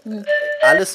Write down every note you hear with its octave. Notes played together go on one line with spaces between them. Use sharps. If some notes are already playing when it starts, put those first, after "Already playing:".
D5
D#5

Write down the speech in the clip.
Hm. alles